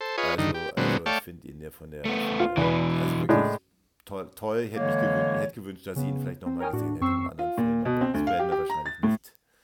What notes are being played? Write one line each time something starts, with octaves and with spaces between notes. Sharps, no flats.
A4 C5
F4 G#4 B4 C#5 D#5
G2 D3 D#3 D#4
G4
A#2 D3 F#3 G#3 B3 C4
A3 C#5 D5 F5 G5 A5
A3 B3
F4
E2 B2 E3 B4
A2 G#3 D4
D3 E3 G#3 A#3 C#5
C#3 B3
C4
A#4 C#5 G5 G#5 D#6 F6
A2 D4 F#4
F#2 C4 C#6 E6 C7
F4
A#2
B2
C4
D2
F5
G4
G4
A#5
A6
A2